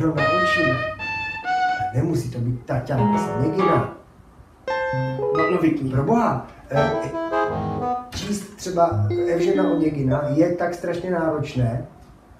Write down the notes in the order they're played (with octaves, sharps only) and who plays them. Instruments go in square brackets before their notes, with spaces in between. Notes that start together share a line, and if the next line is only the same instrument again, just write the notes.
[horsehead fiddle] D#5
A5
F#5
[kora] G#3 [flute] A#5
[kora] E3 F#3
[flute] D5
[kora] G3 C#4 G#4 [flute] D6
[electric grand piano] C5 A5
[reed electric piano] C3
G#4 B4
[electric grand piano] D#6 B6
[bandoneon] E2 A#3 A4 E5 G5
E4
E4
E4 G#4 C5
E2 G#2 D#3
B3
[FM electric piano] G#2
F4
F4
D4
D5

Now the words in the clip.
No naučíme. Ale nemusí to být Tatiana Soněgina. No, no vypni. Pro boha. E, číst třeba Evžena Oněgina je tak strašně náročné,